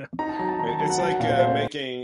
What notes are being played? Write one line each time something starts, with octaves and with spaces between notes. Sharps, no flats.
D#4 A#5
A5
F#3 A#5
A5
D#3 A#5
A5
F#3 A5
F#5
F#3 A5
F#5
A#2 F5
C5
A3 C5